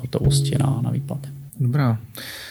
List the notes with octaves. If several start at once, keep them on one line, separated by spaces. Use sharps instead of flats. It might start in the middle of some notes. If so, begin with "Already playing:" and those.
C#3 E4